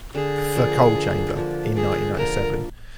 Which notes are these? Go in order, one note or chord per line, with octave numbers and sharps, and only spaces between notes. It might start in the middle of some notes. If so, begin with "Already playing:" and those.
D3 G#4
F3 A#3 D4
D3
F3 A#3 D4
D3 G#4
F3 A#3 D4 A#4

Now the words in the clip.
for Coal Chamber in 1997